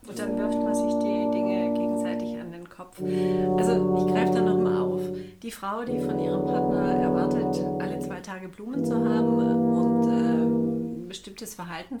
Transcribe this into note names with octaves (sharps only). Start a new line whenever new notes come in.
A#2 A#3 D4
G2 D3 F#3
E2 D3 F#3 B3
G2 E3 A#3